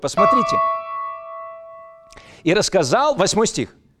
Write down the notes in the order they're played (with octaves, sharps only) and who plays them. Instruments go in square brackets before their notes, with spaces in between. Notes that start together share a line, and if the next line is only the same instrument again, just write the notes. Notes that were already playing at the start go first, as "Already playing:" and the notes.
[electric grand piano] E5 C#6 D6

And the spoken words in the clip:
Посмотрите. И рассказал, восьмой стих,